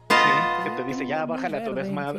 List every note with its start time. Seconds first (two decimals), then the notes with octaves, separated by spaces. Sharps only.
0.10 B3 F4 D#5 A5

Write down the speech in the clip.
sí, Que te dice, ya muy bájale a tu desmadre.